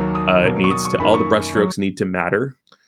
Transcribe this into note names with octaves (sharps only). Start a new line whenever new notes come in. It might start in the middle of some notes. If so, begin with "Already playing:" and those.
Already playing: D#2 D#3 F#3 A#3
D#6
B2 F#3 A#3
C#6
D#6
C#6
F#2 D#3 A#3 B5
C#6
F#3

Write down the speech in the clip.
uh, it needs to all the brushstrokes need to matter